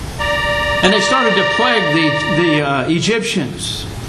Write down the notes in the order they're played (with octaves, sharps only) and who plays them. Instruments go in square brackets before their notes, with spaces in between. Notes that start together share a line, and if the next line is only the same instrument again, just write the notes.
[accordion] D5 A#5